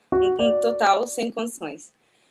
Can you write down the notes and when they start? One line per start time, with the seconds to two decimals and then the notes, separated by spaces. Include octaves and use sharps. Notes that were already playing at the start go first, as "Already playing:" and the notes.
0.12 F#4
0.39 D5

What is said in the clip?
No total, sem condições.